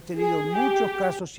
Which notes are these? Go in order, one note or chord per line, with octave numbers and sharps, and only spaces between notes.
G#4
G4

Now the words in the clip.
tenido muchos casos,